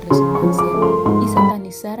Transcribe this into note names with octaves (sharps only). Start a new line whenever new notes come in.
C#3 C6
C#6
F3
D6
A3
C6
G#2 C6
G3 B5